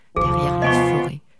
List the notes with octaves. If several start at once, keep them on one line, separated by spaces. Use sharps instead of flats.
D#2 C3 F3 G#4
B3 F4 D#5 G#5 C#6